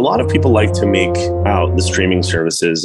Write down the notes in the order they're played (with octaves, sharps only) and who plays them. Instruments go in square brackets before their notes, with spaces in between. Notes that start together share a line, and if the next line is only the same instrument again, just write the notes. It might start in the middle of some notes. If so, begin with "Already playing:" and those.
Already playing: [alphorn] D#3
[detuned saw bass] F#2
[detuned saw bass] F#2 [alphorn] F3
[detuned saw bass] F2
F#2
F2
[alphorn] F#3
[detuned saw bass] F#2 [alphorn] F3